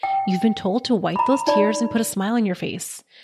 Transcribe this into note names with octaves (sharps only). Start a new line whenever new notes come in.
G5
A#5 B5
D#4 D5 B5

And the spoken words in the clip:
You've been told to wipe those tears and put a smile on your face,